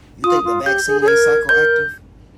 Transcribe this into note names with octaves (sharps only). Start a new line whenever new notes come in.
F4 D#6
F4
G4 G6
G#4
G#4
A#4 G#6
A#4 G6